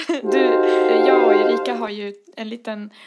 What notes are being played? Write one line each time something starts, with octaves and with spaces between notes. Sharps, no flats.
D#4 F#4 G4 A4 C5 F5